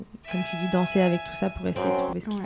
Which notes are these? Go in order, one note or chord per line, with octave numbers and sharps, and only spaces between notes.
E5 G#5
F#2 C4